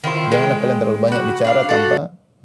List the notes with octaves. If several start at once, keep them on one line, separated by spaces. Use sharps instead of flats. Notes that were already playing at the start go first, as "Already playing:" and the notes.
D#3 E4 F4 C5
G#3 G5
G3 F#4
D4 F5
F#4 A4